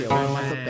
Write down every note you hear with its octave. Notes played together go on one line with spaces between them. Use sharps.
C#3